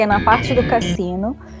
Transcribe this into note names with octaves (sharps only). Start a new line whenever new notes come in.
E2
A#2
B2
D2
F3